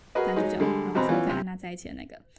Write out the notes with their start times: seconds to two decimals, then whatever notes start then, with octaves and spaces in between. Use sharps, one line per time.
0.15 F#4 G#4 A#4 B4 D#5
0.36 G#2 F#3 D#4
0.60 D3 G3 G#3
0.95 E2 B2 C4 A#5
1.09 E3 B3 C#4 F4
1.27 G2 C3